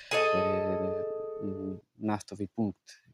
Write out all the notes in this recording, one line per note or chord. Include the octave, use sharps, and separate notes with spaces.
G#4 A4 D#5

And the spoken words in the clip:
е, нафтовий пункт.